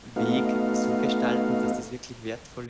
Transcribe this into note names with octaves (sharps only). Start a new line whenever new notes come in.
A3 B3 D#4 F#4 F5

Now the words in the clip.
Weg so gestalten, dass das wirklich wertvoll